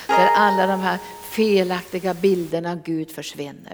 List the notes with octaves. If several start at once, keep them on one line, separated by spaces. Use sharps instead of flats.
G#4 A#4 D#5 A#5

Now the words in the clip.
Där alla de här felaktiga bilderna av Gud försvinner.